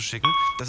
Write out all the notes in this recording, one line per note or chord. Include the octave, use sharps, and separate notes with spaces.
C#6